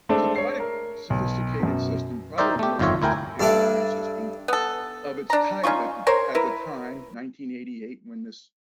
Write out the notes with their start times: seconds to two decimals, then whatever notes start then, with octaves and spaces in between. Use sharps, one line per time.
0.09 G#3 A3 C4 D4
0.36 C#5 C7
0.60 A#4
1.10 B1
1.60 F#2 B2
2.38 D#4 G4 A#4 C5 D5 E5
2.59 A3 G4
2.79 G1 F2 D#3 F4 C#5 E5
3.02 D2 E4 A#4 G5 G#5
3.40 G2 G3 D4 A4 E5
4.48 B3 A4
5.30 D4 A#5
5.63 C#4 D#4 F4 C#6
6.07 A#4 C5 C#5
6.35 E4 A#4 B4